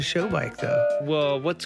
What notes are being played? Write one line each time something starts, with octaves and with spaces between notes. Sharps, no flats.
A#3 B3 F4
D4 D5 D#5 F5
G4